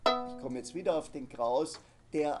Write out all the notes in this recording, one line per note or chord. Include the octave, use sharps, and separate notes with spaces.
B3 E5